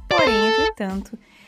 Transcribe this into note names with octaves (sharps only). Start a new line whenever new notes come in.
D5
C5
A4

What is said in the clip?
Porém, entretanto,